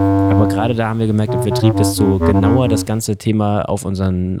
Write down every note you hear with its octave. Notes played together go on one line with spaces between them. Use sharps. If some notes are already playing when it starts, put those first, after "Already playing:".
Already playing: G2
B2
B2
A2
G2
F#2
E2
G2
F#2
F#2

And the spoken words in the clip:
Aber gerade da haben wir gemerkt im Vertrieb, desto genauer das ganze Thema auf unseren